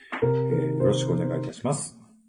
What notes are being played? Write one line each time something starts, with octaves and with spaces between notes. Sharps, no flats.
C3 A#4
D#3 A#4
C3 C5
D#3